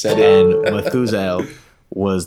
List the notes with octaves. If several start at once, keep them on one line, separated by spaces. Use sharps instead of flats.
D#3 A4 C#5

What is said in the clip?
said it. And Methuselah was